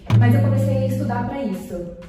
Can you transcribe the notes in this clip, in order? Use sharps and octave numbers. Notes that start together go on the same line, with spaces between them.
A2 G3